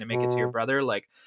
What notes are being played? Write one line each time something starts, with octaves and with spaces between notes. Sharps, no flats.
B2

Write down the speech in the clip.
to make it to your brother, like